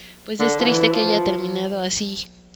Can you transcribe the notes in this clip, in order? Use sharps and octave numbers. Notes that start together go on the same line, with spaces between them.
D3
F3
E3
F3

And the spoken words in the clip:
pues es triste que haya terminado así